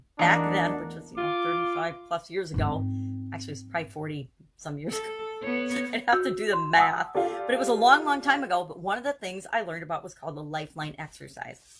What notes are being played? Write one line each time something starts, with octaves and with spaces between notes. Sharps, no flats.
E2 A3 A#3 D4 D#4 F#4
F4 D6
G#2 C4
A4
B3 C#5
F#4 E6 G6
C6
F#5 G#5 A5 D#6 E6
F4 G4 A4 D5